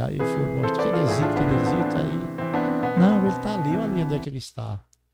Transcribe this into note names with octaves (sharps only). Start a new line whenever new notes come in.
C3 E3 G#4 B4
C3 E3 A4 C5
B4 D5
F4 A4
A2 E3 E4 G#4
D4 F4
B3 D4
A2 E3 C4
B3 D4
B3 D4
C3 E3 C4
C3 E3 C4
B3 D4
C4
B2 B3
C4
B3
B2
C3 E3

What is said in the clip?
Aí foi, mostra, que desito, que desito, aí. Não, ele tá ali, olha ali onde é que ele está.